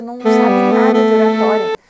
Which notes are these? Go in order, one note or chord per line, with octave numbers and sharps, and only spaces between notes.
A3 B3
G3
A3
A3
A4